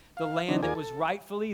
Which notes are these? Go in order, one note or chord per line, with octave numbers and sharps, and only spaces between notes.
F5
D3 E3 C4 D4 D#4
D#2 F4 G#4 A#4 D5 G#5
A4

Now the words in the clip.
the land that was rightfully